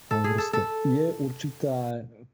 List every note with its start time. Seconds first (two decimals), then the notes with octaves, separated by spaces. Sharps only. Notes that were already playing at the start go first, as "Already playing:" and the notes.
0.11 A4
0.24 G#4
0.38 A4
0.53 A4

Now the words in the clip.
Ale proste je určité